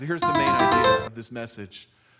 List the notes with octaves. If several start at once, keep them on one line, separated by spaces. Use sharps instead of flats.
F4
E4
F4
E4 G4
F4 A4
A4 C5